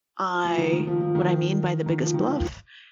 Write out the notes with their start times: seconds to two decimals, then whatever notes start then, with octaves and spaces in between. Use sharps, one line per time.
0.45 F3
0.58 D#3
0.73 D#3
0.87 F3
1.00 F3
1.15 D#3
1.86 D#3
2.00 F3
2.14 D#3
2.29 F3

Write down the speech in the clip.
I, what I mean by the biggest bluff